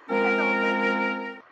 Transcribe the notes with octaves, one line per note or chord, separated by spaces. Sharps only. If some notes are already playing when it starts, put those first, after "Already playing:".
F3 G#3 C4 C#4 A#4